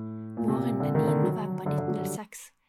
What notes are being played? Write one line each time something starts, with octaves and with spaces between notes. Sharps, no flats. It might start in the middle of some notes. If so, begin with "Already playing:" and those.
Already playing: A2
A#2
C3
A#2
D3
D#3
D3
F#3
D3
D3
F#3
G3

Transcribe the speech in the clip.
morgenen den 9. november 1906,